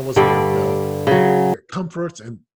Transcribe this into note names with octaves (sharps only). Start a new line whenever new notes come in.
G2 D3 G3 D5
C#3 F#3